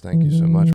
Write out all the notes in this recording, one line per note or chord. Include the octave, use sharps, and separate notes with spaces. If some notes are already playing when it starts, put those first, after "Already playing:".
E3
D3
E3